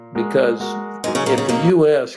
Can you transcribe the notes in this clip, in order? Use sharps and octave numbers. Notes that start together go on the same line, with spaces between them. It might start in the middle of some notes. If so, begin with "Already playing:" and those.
Already playing: A#2
G#3 F#4 A#4
G#3 F#4 A#4
G#2 F#3 G#3 D#4 A#4
C#3 C#4
A#2 A#3
C#3 C#4
A#2 F#3 A#3 D#4 A#4